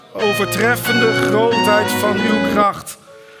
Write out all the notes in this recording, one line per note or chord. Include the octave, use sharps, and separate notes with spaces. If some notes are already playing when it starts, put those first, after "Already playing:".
A#1 A#2 F3 D#5
B2 F#3 C#4 F#5
G#2 F#3 B3 F#4 A#5
B4
B1 A#2 G#3 C#4 G#4 B4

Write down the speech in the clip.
overtreffende grootheid van uw kracht.